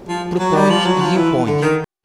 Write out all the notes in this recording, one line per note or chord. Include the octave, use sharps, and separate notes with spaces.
F3
F#3
G3
F3
F#3
F3
E3
D3
D#3